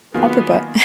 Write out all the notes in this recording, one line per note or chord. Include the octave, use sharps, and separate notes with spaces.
D#3 F#3 A#3 B3 F4 G#4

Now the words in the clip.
on peut pas